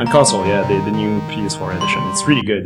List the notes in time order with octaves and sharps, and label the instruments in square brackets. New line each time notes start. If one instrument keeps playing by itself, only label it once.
[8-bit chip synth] A#3 [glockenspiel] A#5
[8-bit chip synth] G3
F3
G3
C3
D#3
D#3
F3
[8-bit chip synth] G3 [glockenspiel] C6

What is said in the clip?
on console, yeah, the, the new PS4 edition. It's really good.